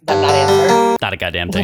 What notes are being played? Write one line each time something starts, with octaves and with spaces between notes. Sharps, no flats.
G2
D3
G3
A#3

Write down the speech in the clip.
Them not answer? not a goddamn thing.